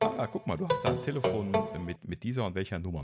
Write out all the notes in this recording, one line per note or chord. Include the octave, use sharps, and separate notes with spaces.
A3
B4
B2
F#2
A3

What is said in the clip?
Ah, guck mal, du hast da ein Telefon mit, mit dieser und welcher Nummer.